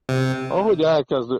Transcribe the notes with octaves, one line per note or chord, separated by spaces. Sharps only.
C3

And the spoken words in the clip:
ahogy elkezdő,